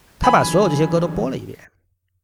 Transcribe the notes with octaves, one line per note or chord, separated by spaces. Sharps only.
D3 E3 F#3 G#5 B5